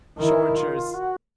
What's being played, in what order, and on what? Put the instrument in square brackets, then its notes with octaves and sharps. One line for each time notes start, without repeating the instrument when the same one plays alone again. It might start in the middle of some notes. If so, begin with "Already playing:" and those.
[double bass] D#3 [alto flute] E4
[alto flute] F4
F#4